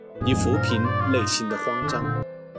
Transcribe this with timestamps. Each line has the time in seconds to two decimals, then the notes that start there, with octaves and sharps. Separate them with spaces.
0.21 G2 A#2 G#4
0.32 F2 G#2
0.43 G2 A#2
0.54 A#4
0.70 C5
0.85 D5
1.01 F4
1.17 D#4
1.50 D4
1.82 D3 D4
1.88 C4
1.91 D#3
2.01 A#2 D3 C4